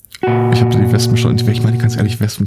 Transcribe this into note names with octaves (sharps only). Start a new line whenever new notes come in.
A#2 F#4